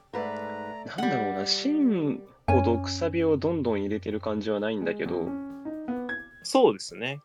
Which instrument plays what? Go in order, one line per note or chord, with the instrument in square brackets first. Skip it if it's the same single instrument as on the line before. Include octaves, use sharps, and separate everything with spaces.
[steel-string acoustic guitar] G#2 B4 [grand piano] A3 D5 E5 [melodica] A#5
[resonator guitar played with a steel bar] G3 F#5
[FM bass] F#2 [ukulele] C#4 G#5
[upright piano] G#3
F2
C#4
D#4
B3
G#6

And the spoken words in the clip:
なんだろうな、芯ほどくさびをどんどん入れてる感じはないんだけど、そうですね。